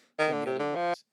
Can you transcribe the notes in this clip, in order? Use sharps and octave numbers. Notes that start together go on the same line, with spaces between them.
D#3
D3
C3
D3
F3